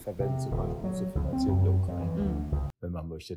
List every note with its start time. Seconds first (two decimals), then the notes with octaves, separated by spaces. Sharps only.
0.20 C3
0.51 D#1
0.84 F#3
1.15 C#2
1.33 C4
1.48 F#2
1.88 F2
2.01 E3
2.21 D2
2.52 C#2